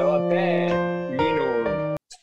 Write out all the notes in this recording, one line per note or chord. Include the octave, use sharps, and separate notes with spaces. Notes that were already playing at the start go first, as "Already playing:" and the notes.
Already playing: F3 D5
C5
A#4
D#3 D5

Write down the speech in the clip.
Eu até li no